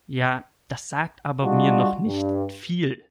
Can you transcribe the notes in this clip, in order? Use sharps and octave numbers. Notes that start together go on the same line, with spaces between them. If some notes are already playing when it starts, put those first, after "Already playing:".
G3 G#3 D4 F4 F#4
G2